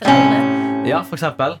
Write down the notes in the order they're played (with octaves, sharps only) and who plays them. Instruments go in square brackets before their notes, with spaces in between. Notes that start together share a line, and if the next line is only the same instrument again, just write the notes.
[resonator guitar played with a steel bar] A2 C3 C#4